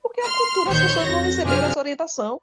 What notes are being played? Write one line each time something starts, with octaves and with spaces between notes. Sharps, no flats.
C6 F6
A#1 D#3 C5 C#5 G6
F2 F#4 A#6
F#2 C3 F3 D4 G#4 F6